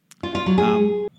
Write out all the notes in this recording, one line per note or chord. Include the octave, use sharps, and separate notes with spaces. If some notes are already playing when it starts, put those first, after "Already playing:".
F4
F4
F#3
G#4